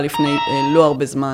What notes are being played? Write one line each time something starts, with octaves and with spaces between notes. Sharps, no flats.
A#5
E5
A#5